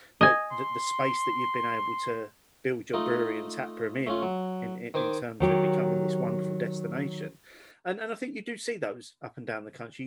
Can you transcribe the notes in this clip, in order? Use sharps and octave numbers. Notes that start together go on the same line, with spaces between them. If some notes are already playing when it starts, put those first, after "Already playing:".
D#5 G#5
C6
A3 D#4 F4
A3 C#4 F4
F#3
D#3 C5 G#5 D6
D#3 F#3 G4